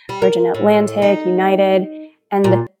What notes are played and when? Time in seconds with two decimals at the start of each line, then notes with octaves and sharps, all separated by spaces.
0.09 G3
0.22 A#4
0.54 A2
1.02 D#4
2.44 A#2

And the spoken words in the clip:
Virgin Atlantic, United, and